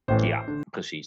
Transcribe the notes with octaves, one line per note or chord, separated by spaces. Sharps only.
A1 A2 E3 C5
D3